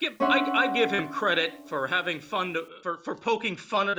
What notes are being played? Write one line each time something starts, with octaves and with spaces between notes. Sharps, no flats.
C#4 D4 C#5 E5 F#5 C6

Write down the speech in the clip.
Give I, I give him credit for having fun to, for for poking fun at